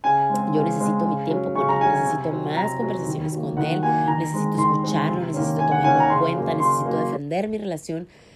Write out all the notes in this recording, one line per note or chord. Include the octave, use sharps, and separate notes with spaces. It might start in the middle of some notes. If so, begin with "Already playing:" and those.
C#3 G#5
G#3 C4
C#3
G#3 C4
C#3
F#3 C#4
C#3 C#6
A#5
F#3 C#4 G#5
G#5
C3
F#3 C4
C3 A#5
F#3 C4
D#3
F#3 A#3
D#3 F#5
F#3 A#3 G#5
D#3 A#5
G#3 C4
D#3 C6
G#3 C4
C3
D#3 A#3 C#4
C3 G#5
F#5
D#3 A#3 C#4 G#5
A#5
C#3 C6
F#3 A#3
C#3 C6
F#3 A#3